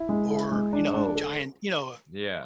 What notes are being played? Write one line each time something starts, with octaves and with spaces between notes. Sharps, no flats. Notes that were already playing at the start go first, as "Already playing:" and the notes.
Already playing: E4
G#3
E4
G#3
D4
D4
A4